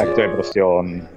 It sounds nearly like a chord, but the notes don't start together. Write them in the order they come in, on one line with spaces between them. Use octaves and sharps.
D5 F4 G#4 C#5